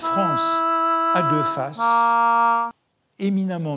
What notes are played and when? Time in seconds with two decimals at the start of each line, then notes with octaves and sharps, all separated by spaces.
0.04 E4
1.78 A#3